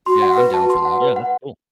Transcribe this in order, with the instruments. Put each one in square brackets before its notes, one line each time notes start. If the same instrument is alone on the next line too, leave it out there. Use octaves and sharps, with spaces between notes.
[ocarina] F#4 [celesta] C6
[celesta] F#5
B4
A5
C6
F#5
B4
F#5